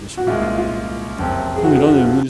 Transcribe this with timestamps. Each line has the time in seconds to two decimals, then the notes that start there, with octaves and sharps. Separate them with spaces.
0.17 F#4
0.27 C2 A#2 G#3 F4
0.42 F4
0.58 F4
1.18 F#1 F2 C3
1.56 G#4
1.64 F#4
1.75 G#4
1.87 F#4
1.99 F4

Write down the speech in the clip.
것을 봅니다. 그럼 이런 의문이